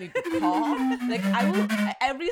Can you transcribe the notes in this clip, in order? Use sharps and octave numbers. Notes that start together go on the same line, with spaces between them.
F4
E4
D#4
D#4
D4
C4
B3
F#3
G3
G3
G#3
A3
G#3